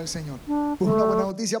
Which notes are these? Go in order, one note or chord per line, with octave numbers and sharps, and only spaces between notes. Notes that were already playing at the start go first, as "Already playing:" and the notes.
D4
A3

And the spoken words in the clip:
el Señor. Pues una buena noticia